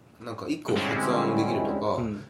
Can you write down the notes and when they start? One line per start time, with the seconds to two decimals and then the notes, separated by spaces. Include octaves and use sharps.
0.75 D3 G3 G#3 C4 C#4 E4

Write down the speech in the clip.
なんか一個発案できるとか、うん。